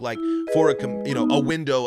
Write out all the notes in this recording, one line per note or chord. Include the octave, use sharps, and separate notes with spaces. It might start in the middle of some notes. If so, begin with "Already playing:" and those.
E4
G#4 B4 D#5
G#3
B3 D#4